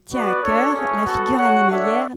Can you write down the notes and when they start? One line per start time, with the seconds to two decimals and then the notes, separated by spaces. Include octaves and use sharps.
0.11 B3 F#4 B4 D5
0.42 D4 A4 C#5
0.73 A3 C#4 G#4 C#5
1.04 B3 F#4 A4
1.37 F#4 C#5 F#5
1.68 D4 A4 C#5 E5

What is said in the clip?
tient à cœur, la figure animalière